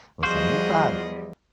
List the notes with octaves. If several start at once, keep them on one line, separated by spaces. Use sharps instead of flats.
E2 F3 G3 F4 F#4 G#4 C5 D#5